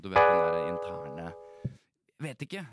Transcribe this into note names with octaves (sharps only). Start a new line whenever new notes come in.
G#4 B4 D5 F#5 G#5